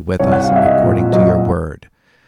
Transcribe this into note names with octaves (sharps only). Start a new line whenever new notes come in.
C2 C#5
F#5
F5
C2 E5
D#5
A#2
F#3 D#5